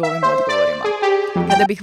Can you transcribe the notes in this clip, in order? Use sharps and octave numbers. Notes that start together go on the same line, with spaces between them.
E5
C5
D5
G#4
G4
F2
G5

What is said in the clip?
u ovim odgovorima? Kada bih